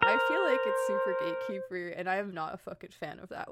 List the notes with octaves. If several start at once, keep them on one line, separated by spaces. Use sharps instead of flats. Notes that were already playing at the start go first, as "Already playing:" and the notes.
A#4 C5